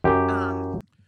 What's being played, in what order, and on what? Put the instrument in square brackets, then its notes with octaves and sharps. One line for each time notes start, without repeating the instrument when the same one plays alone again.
[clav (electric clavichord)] F#2 G4